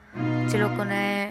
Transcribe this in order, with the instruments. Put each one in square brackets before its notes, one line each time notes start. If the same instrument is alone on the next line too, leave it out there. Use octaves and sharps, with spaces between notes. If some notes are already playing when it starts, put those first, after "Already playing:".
[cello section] B2 D#4 F4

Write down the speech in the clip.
જે લોકોને